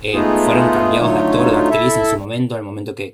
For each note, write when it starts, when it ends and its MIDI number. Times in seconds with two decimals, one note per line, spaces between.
0.13 0.99 56
0.13 0.99 57
0.13 0.99 59
0.13 0.99 63
0.13 0.99 65
0.13 0.99 68
1.00 1.69 50
1.00 1.69 54
1.00 1.69 57
1.00 1.69 63
1.00 1.69 65
1.00 1.69 73
1.70 2.14 64
1.70 2.14 69
1.70 2.14 76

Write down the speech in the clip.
eh, fueron cambiados de actor o de actriz en su momento, en el momento que,